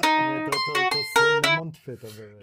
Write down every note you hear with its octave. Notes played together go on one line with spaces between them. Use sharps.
D#4
C6
F#4
C6
A#4
E4